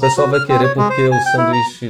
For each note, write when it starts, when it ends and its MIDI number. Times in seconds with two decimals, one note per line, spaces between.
0.03 0.12 82
0.17 0.30 66
0.33 0.43 89
0.49 0.62 60
0.63 0.72 73
0.78 0.88 56
0.90 1.06 72
1.12 1.23 80
1.26 1.35 79
1.38 1.52 64
1.53 1.65 82